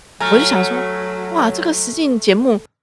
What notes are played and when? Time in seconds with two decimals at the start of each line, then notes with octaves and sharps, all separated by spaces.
0.20 F#3 A3 G#5 A#5 F6